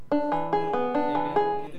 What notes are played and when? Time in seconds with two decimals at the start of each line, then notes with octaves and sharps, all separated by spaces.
0.12 D4
0.32 E3
0.53 G#4
0.73 B3
0.95 D4
1.15 E3
1.36 G#4